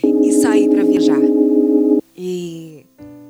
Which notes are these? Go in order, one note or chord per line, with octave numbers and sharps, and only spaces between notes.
C4 D4 D#4 G#4